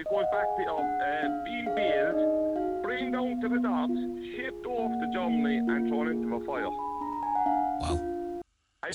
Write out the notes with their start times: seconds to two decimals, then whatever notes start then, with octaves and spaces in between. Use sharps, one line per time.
0.06 D#5
0.14 F5
0.24 F#5
0.33 G#4 G#5
0.78 D4 F#5
1.22 D4 F5
1.66 G#4 F5
1.77 D#5
1.88 D5
1.98 D#5
2.11 D#4 D#5
2.56 F#4 F5
3.00 B3
3.44 B3
3.89 F4
4.34 G#4
4.78 A#3 F#5
5.23 A#3
5.67 F4
6.11 G#4
6.56 D4 G#5
6.79 B5
7.01 D4 A#5
7.13 A#5
7.23 G#5
7.35 F#5
7.46 D4 F5
7.90 F4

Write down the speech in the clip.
It goes back to uh, being baled bring down to the docks, shipped off to Germany, and thrown into the fire. Wow. And